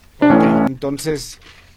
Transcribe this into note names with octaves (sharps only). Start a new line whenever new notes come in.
D4
A1 A2 E3 C#4